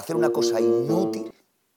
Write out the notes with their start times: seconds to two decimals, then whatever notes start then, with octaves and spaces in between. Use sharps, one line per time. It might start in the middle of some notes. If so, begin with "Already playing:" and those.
0.13 A#2
0.36 A#2
0.58 A#2
0.88 A2